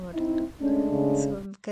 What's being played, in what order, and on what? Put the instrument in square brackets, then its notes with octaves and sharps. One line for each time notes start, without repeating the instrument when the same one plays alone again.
[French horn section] C4 D#4 E4
[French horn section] G#3 A3 D4 [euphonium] C#4
[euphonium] C#3